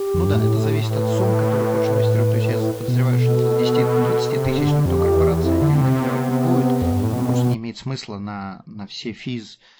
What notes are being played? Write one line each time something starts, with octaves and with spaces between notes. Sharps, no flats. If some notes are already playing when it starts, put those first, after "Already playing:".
Already playing: G4
F2
G2
A2
B4
B2
A4
C3
D3
F2 G4
E2
F2 E4
D3
C4
C3
B3
F2
G2
A2
B2 C4